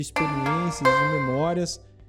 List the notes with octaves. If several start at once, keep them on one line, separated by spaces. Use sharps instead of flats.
D4
A#3
C5